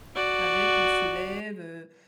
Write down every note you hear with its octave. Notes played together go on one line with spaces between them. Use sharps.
F#4 D5